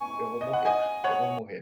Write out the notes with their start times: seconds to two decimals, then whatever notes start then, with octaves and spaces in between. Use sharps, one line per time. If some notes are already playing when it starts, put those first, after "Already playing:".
Already playing: G#5 C#6
0.41 D#5
0.53 F#5
0.65 D#5 G#5
1.04 C#5 F#5